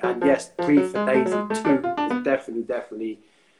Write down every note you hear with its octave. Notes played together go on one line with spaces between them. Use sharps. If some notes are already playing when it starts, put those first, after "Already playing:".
F#3
F3
F3
F#3
G#3
A3
F#3
G#3
A3
D4
C#4
F4
D4
B3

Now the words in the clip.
And yes, Breathe for Daisy too is definitely, definitely,